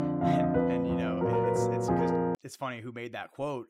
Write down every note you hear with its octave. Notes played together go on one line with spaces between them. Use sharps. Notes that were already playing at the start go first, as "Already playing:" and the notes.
Already playing: F2 D3 F3 D5
F2 D3 F3 F5
D#5
D#5
F2 F3 B4
F2 F3
A#2 F#3 A#4
A#4
B4
A#2 F#3
F2 F3 G#4
A#4
A#4